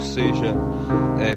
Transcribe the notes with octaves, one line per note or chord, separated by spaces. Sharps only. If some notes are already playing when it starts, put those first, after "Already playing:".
Already playing: C#2
C3 D#3
C#2
C3 D#3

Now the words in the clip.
seja é,